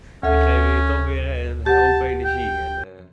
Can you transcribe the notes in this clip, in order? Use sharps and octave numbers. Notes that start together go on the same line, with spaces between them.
D2 C#4 A4 E5
G4 F#5 A5
G5